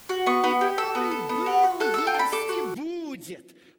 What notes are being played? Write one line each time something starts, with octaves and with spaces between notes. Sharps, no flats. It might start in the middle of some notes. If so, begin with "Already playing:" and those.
F#4
B3 C#6
B3
G4
A4 E6
B3
A4
B3
F#4
F#4
A4 F#6
E6
A4
G5
D4
B5
A4 D6
F#4